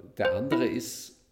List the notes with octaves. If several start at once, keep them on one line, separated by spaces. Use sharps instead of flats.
C5
E4